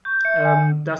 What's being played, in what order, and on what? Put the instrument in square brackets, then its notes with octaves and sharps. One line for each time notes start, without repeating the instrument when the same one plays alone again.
[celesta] C#6 [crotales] G6
[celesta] E5 [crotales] C#7
[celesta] G#5 [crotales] C#7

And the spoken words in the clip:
ähm,